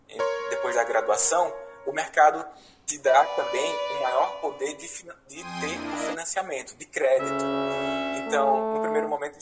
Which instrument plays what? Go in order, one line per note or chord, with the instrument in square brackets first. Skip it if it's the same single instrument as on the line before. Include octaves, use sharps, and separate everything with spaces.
[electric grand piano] A#4 C#5 C6
[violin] B4 D5
[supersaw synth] F2 G5 G#5 C6 D#6 D#7
A#3 D4 E4 D#5
[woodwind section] D2 C#4 E5 [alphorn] C#3
[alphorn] A3